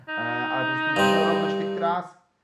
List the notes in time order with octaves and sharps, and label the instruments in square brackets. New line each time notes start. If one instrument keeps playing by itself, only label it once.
[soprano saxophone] D#4
[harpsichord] G2 C4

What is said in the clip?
ale po prostu różnorodność tych tras